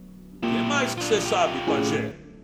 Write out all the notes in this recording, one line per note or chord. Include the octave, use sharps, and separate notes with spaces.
A#2 E4 G4
D4 F4
F4 G4
A2 C#4 G#4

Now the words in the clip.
Que mais que você sabe, pajé?